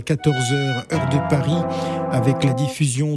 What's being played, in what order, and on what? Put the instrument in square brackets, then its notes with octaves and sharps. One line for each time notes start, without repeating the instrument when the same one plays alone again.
[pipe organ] F#5
[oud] F#2 E4 [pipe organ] E3 [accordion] F5 A#5
[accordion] C4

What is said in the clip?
14h, heure de Paris, avec la diffusion